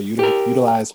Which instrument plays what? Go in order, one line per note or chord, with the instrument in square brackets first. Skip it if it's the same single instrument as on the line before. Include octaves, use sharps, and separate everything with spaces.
[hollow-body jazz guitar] G4 A#4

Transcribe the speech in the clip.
util- utilize